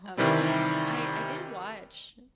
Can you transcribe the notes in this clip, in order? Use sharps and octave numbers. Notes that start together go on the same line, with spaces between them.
C3 D#3 E3 G3 C4